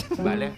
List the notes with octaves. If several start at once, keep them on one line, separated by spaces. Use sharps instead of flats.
F#3
G#3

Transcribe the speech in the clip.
¿vale?